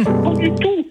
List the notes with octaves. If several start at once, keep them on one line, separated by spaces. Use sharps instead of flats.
F#2 B2 G3 G#3 A4 D5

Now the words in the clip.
pas du tout.